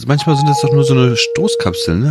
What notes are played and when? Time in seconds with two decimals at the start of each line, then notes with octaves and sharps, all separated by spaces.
0.18 G#5
0.57 A#4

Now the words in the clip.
manchmal sind das doch nur so eine Stoßkapseln, ne?